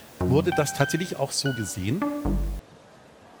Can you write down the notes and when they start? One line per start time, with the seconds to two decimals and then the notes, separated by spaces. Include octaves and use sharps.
0.21 F#2
0.52 G5
0.82 G6
1.46 F#6
2.02 D4
2.25 G1